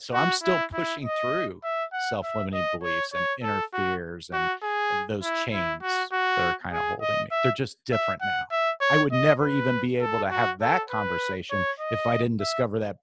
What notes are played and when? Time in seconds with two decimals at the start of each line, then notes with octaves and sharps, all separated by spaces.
0.14 F#4
0.43 E4
0.73 E4
1.04 D#5
1.64 E5
1.93 F#5
2.23 E5
2.53 D#5
2.83 C#5
3.13 C#5
3.43 A4
3.73 F#4
4.33 F#4
4.63 G#4
5.23 E4
5.53 E4
5.82 F#4
6.12 F#4
6.72 G#4
7.02 D#5
7.32 E5
7.92 E5
8.21 F#5
8.51 E5
8.81 C#5
9.12 D#5
9.41 B4
10.01 A4
10.31 F#4
10.62 A4
10.90 B4
11.51 C#5
11.80 D#5
12.40 E5